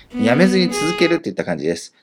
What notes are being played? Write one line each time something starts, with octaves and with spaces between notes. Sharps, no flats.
B3
G#4